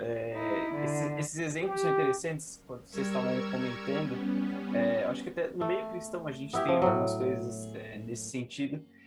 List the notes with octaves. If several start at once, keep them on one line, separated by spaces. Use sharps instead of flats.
D#4 E4
D3
G4
G3 A#4 C#6 E6 G#6
G3 B3 C#4
A3
B3 E4 G4
F3
A2 F#3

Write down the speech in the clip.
É, esse, esses exemplos são interessantes quando vocês estavam comentando é, acho que até no meio cristão a gente tem algumas coisas é, nesse sentido,